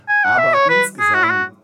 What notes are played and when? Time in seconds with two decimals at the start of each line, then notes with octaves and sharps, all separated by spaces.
0.09 G#5
0.24 F#5
0.39 E5
0.54 C#5
0.70 B4
1.00 G#4
1.15 F#4
1.24 E4
1.30 F#4